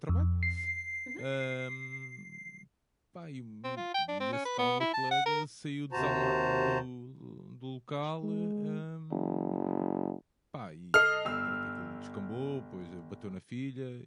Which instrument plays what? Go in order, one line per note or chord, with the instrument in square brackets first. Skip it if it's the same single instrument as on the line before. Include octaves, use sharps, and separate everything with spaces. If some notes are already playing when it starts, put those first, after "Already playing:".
[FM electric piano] F2
C7
[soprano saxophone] C4
F4
G5
D4
C4
C#4
B4
B3
E4
A5
F#5
A#4
[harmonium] D#2 C3 F#4 C5 A5 A#5
[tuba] G#3
F#1
[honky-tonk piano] A4 D#5 C7 [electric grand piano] F6
[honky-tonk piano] G1 E6